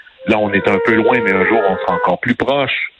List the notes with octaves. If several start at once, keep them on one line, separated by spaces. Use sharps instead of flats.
C5
B4
A#4
A#4
A4
G#4
A#4
C5
B4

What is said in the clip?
Là, on est un peu loin, mais un jour, on sera encore plus proche.